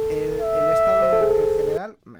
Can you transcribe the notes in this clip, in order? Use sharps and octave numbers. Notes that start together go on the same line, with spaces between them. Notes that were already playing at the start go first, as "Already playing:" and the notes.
Already playing: A4
E5
C5
A4
G#4
A4